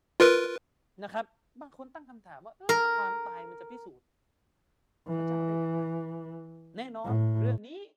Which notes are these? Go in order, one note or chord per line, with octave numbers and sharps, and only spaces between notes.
F4 A#4 B4
A#4
E3
A2